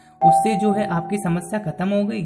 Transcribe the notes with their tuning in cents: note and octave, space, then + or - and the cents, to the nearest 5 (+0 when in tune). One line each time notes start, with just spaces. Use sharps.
E5 +0 G5 +0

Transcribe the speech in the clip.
उससे जो है आपकी समस्या खत्म हो गई?